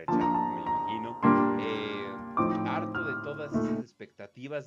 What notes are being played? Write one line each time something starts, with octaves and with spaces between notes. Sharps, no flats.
F3 A#3 D4 A5
A#5
A5
A#5
A#2 G3 A#3 D4 C6
A2 F3 C4 D#4 D6
F6
A#2 A3 D#4